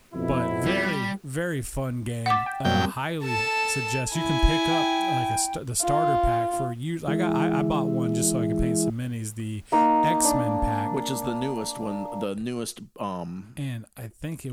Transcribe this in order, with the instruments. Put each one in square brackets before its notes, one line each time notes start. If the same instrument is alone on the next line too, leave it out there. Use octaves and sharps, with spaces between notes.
[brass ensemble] F2 B2 E4
[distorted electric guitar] G3
[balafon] F#5 D6 [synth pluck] A6 B6 E7
[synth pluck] G5
[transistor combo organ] F#2 G5 [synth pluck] G3 A#3 C4
[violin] A4 A5
[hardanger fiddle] E4 [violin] G#5
[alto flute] G5
[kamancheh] F4
[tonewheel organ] E3 G#3 E4
[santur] A#3 D#4
D4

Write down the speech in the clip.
But very very fun game. Uh, highly suggest you can pick up like a st- the starter pack for use. I got I, I bought one just so I could paint some minis. The X Men pack, Which is the newest one, the newest um and I think it